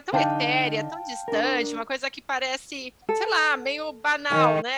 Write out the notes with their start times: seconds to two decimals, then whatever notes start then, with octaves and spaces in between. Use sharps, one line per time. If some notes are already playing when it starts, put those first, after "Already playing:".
0.13 D3 D4 D#4 F5 G5 A5
1.28 D4 A#4
3.09 A4
4.32 D#3 G#5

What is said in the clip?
tão etérea, tão distante, uma coisa que parece, sei lá, meio banal, né?